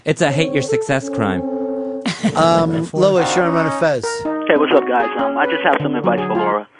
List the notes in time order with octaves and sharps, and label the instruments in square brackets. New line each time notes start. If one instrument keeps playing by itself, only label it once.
[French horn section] D3 C4 C#5
A4
C4 C#4 A4
F2 B2 D3 F#3 A3 A#3
[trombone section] D3 D#3 C4 D#4 F4 F#4
C#4 D#4
[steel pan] A#4
D#4
C4
F#4
G#4
C#4
B4
D3
F#3
G#4
F4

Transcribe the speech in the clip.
It's a hate your success crime. um, Lois, you're on Ron and Fez. Hey, what's up, guys? Um, I just have some advice for Laura.